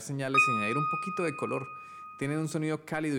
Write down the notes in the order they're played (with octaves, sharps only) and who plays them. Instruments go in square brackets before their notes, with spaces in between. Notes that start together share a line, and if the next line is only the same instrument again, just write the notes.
[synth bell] D#6 D#7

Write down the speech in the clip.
señales y añadir un poquito de color. Tienen un sonido cálido